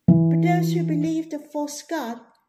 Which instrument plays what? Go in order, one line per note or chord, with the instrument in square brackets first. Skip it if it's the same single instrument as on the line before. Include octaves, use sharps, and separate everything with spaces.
[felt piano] E3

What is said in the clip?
But those who believe the false God,